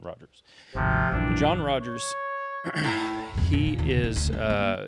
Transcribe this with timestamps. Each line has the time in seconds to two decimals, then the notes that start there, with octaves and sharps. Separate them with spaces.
0.75 G#1 D2 C3 F3
1.12 A#1 F#2 E3 D4
1.82 C#5
2.84 A2 A#5
3.38 F2
3.53 A#2
3.66 D#3
3.79 D#2
3.90 C#3
4.04 D#4
4.16 D2
4.33 A3
4.50 A#3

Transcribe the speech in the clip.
Rogers, but John Rogers, he is uh,